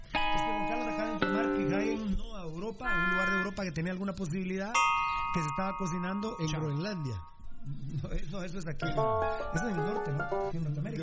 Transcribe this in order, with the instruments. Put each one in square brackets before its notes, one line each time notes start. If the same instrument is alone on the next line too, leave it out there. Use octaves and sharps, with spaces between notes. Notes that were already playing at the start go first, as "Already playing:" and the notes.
[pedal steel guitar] D#4 G#5 B5
D4 G4 C5 E6 F#6
[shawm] F4
[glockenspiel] A#5 C#6 D#6 C7 D#7 F7
[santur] F5
A3
G#5
D5
F#5
G#4
A5
F5
G3